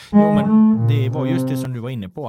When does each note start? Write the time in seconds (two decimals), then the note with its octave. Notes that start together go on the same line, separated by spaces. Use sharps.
0.13 G#3
0.46 A3
0.78 A#2
1.14 C3